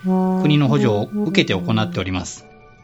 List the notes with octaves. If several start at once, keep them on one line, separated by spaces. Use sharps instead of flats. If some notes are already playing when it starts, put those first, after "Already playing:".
F#3
A3
G#3
G#3
G3
F3